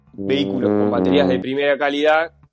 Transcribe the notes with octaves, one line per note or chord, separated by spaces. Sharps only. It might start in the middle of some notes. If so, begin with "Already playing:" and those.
G2
G#2
F#2